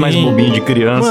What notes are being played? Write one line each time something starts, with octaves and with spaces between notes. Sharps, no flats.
C4
C#4
A4
D5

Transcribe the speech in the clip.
mais bobinhos de criança.